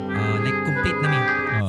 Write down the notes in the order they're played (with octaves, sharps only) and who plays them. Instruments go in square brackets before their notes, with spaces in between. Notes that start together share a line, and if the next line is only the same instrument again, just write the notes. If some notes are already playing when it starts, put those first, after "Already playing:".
Already playing: [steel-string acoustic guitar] G2 D3 G3 C4
[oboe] G4
G#4
G#4
B4
G#4
G4
G#4
D#4